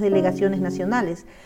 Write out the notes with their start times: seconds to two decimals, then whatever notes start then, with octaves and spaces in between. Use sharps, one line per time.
0.12 C#3 F#3 D#4
0.54 C#3 F#3